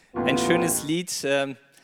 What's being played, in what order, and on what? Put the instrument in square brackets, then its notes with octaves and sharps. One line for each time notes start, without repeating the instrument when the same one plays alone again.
[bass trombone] A1 [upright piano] D#2 B2 [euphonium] B3 [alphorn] F4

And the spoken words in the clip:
Ein schönes Lied, äh,